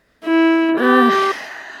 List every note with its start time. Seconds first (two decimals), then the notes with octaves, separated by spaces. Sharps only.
0.25 E4
0.80 G4